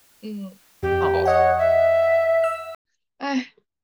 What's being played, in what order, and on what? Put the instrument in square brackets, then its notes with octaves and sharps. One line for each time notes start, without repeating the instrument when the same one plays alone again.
[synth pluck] F2 [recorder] G4
[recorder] C#5 [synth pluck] D#5 F#5
[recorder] E5
[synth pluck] E6